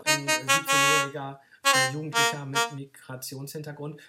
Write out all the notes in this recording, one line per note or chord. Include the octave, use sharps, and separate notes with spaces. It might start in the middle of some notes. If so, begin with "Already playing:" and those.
D#4
D#4
C#4
C#4
C#4
C4
A#3
A#3